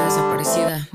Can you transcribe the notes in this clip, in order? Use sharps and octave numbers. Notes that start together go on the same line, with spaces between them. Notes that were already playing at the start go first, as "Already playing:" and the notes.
Already playing: D3 G3 D4
E3 A3 C4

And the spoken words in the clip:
desaparecida.